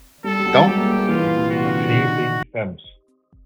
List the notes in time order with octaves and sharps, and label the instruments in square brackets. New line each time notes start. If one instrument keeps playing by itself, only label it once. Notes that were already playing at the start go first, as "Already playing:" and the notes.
[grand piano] G3 [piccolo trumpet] A4
[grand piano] G3
F#3
G3
[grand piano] G#3 [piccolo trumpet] G4
[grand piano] A#3
A#3
A#3
[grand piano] E3 [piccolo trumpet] F4
[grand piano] A#2
C3
[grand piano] C3 [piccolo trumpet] F#4
[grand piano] D3
D3
D#3